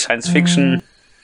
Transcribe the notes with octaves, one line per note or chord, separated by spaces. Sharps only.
F3